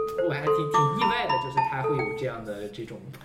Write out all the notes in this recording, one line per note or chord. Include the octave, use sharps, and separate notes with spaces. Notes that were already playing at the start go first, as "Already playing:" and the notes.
Already playing: A4
C5
A4 C6
E4 D6
E4 B5
E4 B5
E4 A5
A4
G5